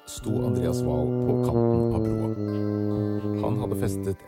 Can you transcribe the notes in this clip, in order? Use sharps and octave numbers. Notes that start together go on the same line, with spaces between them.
B2
A#2
A2
G#2
G#2
G2